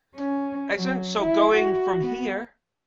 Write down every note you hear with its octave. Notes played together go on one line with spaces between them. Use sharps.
C#4
F#3
E4
F#4
B3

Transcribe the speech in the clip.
Excellent. So going from here,